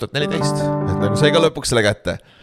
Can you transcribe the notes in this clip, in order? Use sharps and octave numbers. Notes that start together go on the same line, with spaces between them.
G3
D3
D4
G3
G3
D4